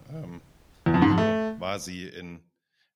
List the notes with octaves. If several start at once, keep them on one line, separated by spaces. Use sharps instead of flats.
E2
F2
G#2
F2
A3